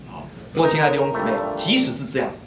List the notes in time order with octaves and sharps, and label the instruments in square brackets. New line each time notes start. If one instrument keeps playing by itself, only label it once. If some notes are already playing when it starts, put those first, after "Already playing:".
[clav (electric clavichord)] D#4 [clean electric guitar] A#4
[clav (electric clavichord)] C3 A3 [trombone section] G3 D4 F4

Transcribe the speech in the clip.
好，不过亲爱的弟兄姊妹，即使是这样，